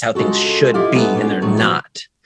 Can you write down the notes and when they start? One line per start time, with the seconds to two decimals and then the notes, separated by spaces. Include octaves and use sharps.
0.15 C#3 G#3 F4 F#4 A4
0.74 E4 F4 G4 D#5 F5
0.94 F#3 G#3 B3 A4 B4
1.14 B3 C#4 D4 F4 B4
1.42 A2 E3 F#3 G#3 A3
1.58 E3 F3 B3 F#4